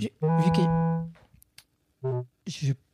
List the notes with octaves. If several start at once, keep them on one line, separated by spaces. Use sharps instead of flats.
D#3
E3
C3
B2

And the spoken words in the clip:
j'ai- vu que je